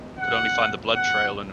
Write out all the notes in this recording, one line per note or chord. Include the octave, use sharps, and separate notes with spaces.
F#5
F#5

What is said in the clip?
Could only find the blood trail and